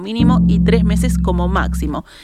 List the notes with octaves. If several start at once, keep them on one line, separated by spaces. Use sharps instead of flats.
C2 F3 A3 D4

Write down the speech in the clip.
mínimo y 3 meses como máximo.